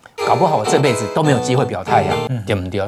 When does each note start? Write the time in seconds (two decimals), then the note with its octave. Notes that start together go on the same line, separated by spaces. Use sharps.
0.18 D4 E4 G4 G#4 A#4
0.64 D3 G#3 A#3 C4 E4 F#4
0.83 D#4 E4 G#4 B4 C5 E5
1.24 B1 B3 A5 C#6
1.87 G#2 D3 G3
2.10 A#1 D#3 A3 F5 C6 D6